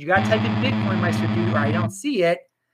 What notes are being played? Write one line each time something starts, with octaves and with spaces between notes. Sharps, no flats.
A2 G#3